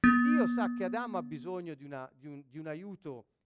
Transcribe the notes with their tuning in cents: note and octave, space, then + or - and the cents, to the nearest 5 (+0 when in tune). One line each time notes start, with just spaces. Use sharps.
B3 -40